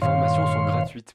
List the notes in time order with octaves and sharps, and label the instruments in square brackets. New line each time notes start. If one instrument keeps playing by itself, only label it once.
[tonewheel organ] G2 A#2 D#3 C#5 F5 C6